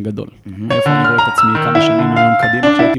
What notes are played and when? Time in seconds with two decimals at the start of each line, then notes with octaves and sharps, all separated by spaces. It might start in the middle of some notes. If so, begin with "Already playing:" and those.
0.70 C#5
0.86 D3
1.04 F6
1.18 A#5
1.38 E6
1.55 D#3
1.75 E4
1.98 D3
2.16 F5
2.43 A6
2.63 D4
2.79 E4